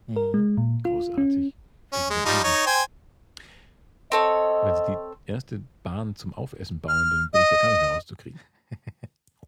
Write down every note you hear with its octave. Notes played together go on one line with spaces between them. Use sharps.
A#4
G#3
A#2
F4
C#4
C#4
G#3
F3 G3 D#4
D#4 C#5
C5 G5 G#5
C4 A4 C#5 D#5
F6
D#5